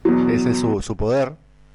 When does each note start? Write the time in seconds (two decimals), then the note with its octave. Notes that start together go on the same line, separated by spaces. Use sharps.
0.05 E2 B2 F#3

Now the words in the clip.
ese es su, su poder,